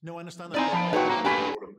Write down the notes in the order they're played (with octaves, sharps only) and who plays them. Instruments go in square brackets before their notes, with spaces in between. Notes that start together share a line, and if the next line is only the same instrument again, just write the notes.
[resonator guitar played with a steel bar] C4 D#4 E4 [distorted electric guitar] D5 G#5
[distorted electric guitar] F3 [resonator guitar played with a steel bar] F5 [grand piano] A5 B5 D7
[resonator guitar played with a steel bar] A#2 F#3 F#4 [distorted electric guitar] D#4 [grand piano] B4 G5
[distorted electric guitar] A#3 [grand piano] A#5
[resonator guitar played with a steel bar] A3 A#3 G4 [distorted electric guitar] D4 B4 [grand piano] G#5 B5 B6